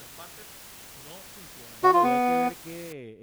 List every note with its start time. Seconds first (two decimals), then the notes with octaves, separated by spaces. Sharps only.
1.84 F#4
1.93 F4
2.03 B3